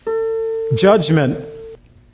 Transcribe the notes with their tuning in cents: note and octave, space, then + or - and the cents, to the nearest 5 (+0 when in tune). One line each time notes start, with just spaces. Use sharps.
A4 +35